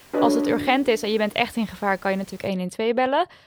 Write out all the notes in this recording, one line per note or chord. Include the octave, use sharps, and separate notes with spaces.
D4 F#4 A4 B4 C#5 D#5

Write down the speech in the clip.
Als het urgent is en je bent echt in gevaar, kan je natuurlijk 112 bellen.